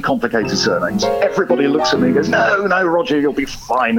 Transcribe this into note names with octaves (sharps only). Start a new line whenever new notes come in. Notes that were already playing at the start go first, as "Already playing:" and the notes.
D#1 C3 F3 E7
C2 A2
G#4 A#4 C5 C#5 F5
B3 F#4
D#5 G5 A5 D6
G2 C#3 E3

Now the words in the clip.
complicated surnames? Everybody looks at me and goes, no, no, Roger, you'll be fine.